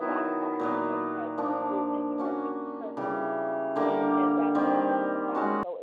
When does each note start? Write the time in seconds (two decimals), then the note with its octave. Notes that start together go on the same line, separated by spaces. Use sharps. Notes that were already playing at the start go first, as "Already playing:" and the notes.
Already playing: D#3 F#3 B3 E4
0.60 A#2 F#3 B3
1.38 F3 A#3 D4
2.18 A#3 C#4 F#4
2.97 C#3 E3 G3
3.76 D3 G3 A#3
4.55 D#3 G3 C4
5.35 G#3 C#4 F#4